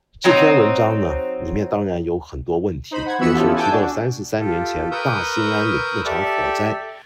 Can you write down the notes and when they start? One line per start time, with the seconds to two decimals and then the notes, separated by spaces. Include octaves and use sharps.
0.24 F#3 C4 D#4
2.91 D#4 C5 B5
3.06 F#5 G#6
3.19 E3 B3 F#4 B5 E6 C#7
3.34 B3 C#4 E4 F4 G4 A4
3.54 F#5 G#5 A5 D6 E6 G6
3.71 D4 F#4
4.39 F4 G4 A4
4.91 A#4 B4 C#6 D#6 E6 G6
6.05 G4 A4 D5 E5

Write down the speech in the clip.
这篇文章呢里面当然有很多问题，比如说提到三十三年前大兴安岭那场火灾，